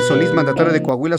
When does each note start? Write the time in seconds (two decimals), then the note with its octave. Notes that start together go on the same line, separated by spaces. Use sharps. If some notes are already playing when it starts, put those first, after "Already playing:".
Already playing: B2 B4
0.10 G3 A#3
0.33 C#3
0.56 F3 A#3 D#4